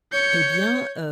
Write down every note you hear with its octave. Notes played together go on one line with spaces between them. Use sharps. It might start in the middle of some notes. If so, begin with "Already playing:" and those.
C#5 G6 C#7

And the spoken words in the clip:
Eh bien,